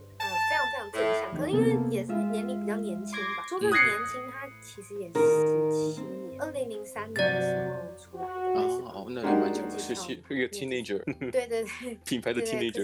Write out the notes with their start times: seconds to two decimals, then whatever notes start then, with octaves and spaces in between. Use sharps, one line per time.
0.19 A5
0.94 A2
1.32 D#2 D#3
1.53 C3 A#3 B3 A4
2.09 G#3 F4 E5
3.13 C6 D6 G#6 A#6
3.72 D#6 F#6 G#6 A#6 C7 C#7
5.15 D#3 A#4
5.97 C4
7.16 C3 F#3 D5 A6
8.14 F#4
9.23 G#3 A#3 D4 D#4 F#4 G4